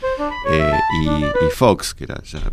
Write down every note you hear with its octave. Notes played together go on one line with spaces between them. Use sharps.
C5
D4
B5
C#5
E5
A5
B5
D4
D5
B4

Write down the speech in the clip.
eh, y, Fox, que era ya...